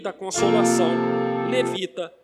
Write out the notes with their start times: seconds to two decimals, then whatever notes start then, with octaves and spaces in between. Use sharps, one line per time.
0.34 C3 F3 A#3 F4 A4 F5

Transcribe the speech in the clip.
da consolação, levita,